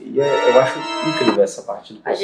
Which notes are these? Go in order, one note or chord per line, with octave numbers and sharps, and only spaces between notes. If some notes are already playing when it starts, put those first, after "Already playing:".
D4 A4 A#4 E5 A#5 A#6
D#4 E4 C6 E6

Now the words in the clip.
E é- eu acho incrível essa parte do A processo.